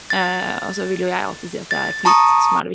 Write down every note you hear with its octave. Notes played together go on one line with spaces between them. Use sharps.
A6
A6
A5 A#5 C#6 D#6